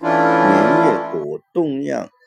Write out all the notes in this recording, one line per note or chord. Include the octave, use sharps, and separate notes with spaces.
E3 A3 C#4 D4 E4 F4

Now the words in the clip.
粘液果冻样。